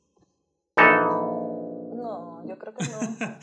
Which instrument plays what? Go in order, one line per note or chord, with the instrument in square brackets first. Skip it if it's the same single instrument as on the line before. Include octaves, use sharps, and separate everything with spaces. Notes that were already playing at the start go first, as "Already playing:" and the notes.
[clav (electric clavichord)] A#1 E3 D#4 A4